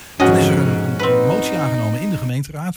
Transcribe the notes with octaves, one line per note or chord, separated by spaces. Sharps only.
F2 G#2 C#4 F#4 D#5
C4 D#4 B4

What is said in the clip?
Toen is er een, een, een motie aangenomen in de gemeenteraad...